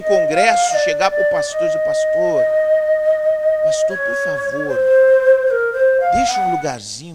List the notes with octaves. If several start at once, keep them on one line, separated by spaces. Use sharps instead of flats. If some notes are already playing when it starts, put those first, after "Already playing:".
Already playing: D#5
F5
D#5
D5
D5
D#5
C#5
C5
C5
A#4
C5
F5
F#5